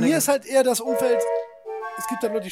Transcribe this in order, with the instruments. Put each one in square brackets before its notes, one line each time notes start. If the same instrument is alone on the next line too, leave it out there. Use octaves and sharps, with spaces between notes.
[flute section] A#4 C#5 E5
G4 A4 G5
F5 A5 C#6 G6
C#5 D#5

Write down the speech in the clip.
mir ist halt eher das Umfeld es gibt dann Leute, die